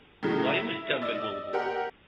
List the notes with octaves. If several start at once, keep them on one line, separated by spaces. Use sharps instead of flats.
A2 C#3 F#3
E4
D5 D#5 E6
G4 A#4 F#5